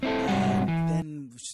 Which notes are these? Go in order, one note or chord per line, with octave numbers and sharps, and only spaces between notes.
C4 E4 A4
G#2 C3 F#3 G3 F#5
E3